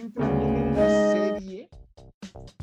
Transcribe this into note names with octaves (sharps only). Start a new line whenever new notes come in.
D2 C#3 B3
G#3 D#4 D#5